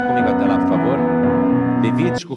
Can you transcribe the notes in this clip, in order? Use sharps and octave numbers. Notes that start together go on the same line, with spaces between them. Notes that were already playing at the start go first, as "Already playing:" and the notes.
Already playing: B3 F#5 F#6
F#2
F#2
E3
B3
F#2
B2
B2
B3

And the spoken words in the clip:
comigo até lá, por favor. Levítico